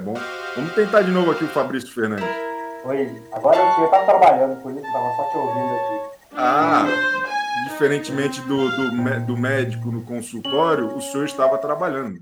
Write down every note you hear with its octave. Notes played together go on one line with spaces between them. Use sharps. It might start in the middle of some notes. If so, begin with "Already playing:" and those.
F#4 G4 C5 D#5 F5
E4 A#4
F5 F#5 A5 C#6
A#4
A5
C#5
D4
C5
G#5
D#4
C4
F5
A#2 D#4 C5 G5
C#4 F#7
E5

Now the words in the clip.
bom. Vamos tentar de novo aqui o Fabrício Fernandes. Oi, agora você está trabalhando, por isso eu estava só te ouvindo aqui. Ah, diferentemente do, do, do, médico no consultório, o senhor estava trabalhando.